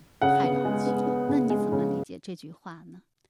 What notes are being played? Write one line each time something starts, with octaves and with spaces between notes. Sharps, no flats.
C#3 F#5
B3
G#3
B3
B3
C#3
G#3
C#3